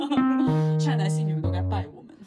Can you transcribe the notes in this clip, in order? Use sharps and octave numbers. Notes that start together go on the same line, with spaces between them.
C4
D#3
F#2